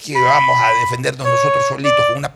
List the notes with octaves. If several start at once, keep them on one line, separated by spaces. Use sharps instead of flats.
B5
C#5
D5